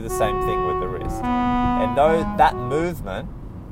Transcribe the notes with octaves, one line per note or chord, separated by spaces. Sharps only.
F#4
A2
B3
G#3
F#4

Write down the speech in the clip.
the same thing with the wrist. And though that movement